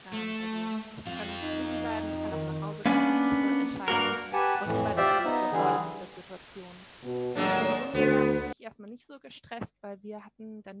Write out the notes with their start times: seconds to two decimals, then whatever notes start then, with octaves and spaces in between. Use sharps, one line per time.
0.13 A3
1.07 F2 F4
1.43 D#4
2.31 D#3
2.86 A#3 B3 C#4 D4
3.88 G2 A#3 F#4 A#4
4.33 G4 B4 F#5 G#5 A5
4.66 F2 A2 E3
4.97 F4 G4 C5 D5 E5
5.25 B3 D#4
5.52 D3 E3 G3 G#4
7.04 B2
7.35 D#2 A2 F#3 G#3 A#3 D4
7.94 D2 B3 A4 C5